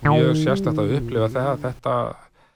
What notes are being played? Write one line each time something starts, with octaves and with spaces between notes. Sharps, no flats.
D3
D#3
G3
D#3
D3
C3
A#2
C3
A2
C3
D#3
D3